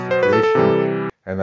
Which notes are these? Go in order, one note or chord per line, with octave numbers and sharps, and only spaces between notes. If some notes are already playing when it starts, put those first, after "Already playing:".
Already playing: B2 F#3
C5
B4
A4
A4
C3 E3 G3